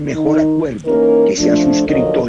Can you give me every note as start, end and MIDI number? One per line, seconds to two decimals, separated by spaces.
0.15 0.61 51
0.15 0.61 63
0.85 1.30 52
0.85 1.30 58
0.85 1.30 61
0.85 1.30 63
0.85 1.30 70
1.38 1.88 53
1.38 1.88 57
1.38 1.88 62
1.88 2.20 39
1.88 2.20 50
1.88 2.20 53
1.88 2.20 54
1.88 2.20 70
1.88 2.20 75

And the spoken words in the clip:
mejor acuerdo que se ha suscrito